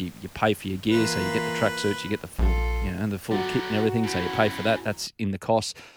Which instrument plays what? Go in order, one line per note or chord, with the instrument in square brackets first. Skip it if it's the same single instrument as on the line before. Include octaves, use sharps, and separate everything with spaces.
[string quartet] E3 A#3 F4 [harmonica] B4
[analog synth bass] A#1 [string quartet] F4 A4
[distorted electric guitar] D3 B3 [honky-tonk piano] F#3 [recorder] F#4
[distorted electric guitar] C#3 B3 [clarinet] E4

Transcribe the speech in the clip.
You, you pay for your gear, so you get the track suits, you get the full you know and the full kit and everything. So you pay for that. That's in the cost.